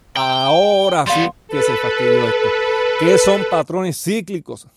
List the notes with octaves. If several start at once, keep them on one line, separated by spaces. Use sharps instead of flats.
G5
G3 B3 F5 C6
A4 B4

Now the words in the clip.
Ahora sí que se fastidió esto. ¿Qué son patrones cíclicos?